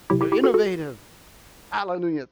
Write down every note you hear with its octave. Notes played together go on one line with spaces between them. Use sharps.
C3 F#3 E4 G4
E4 G4
E4 G4
F#4 A4
F#4 A4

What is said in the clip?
They're innovative. Hallelujah.